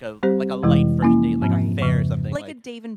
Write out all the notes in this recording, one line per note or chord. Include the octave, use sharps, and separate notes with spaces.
G3 C4 G4 C5
F2 C3 E3 G#3 E4
F3 A#3 C#4 E4
G#2 F3 C4
F2 C#3 F3